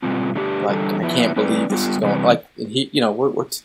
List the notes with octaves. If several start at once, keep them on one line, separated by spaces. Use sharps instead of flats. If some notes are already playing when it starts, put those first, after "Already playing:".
B2 G3 C4 F4
D3 A3 D4 G4
E2 D3 G3 D4 A4
F3 B3 E4
G3 C4 E4 B4 D5
G3 B3 F4
C3 E3 G3 B3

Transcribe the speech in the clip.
like, I can't believe this is going, like, and he, you know, we're, we're t-